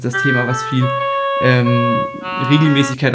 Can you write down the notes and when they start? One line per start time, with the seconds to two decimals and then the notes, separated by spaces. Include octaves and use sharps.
0.14 G4
0.49 A4
0.81 C#5
1.00 C#5
1.65 C#5
2.23 F#3
2.64 C#4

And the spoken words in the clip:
das Thema, was viel ähm, Regelmäßigkeit